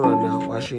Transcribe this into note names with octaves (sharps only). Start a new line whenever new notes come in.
F#3 C#4 E4 A4 C#5 A5